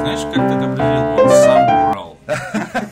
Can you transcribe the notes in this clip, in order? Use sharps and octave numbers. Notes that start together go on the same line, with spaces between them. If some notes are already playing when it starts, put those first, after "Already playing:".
Already playing: D2
C3 G3
D2
C5
C3 G3
D5
D#5
F5
D2 G5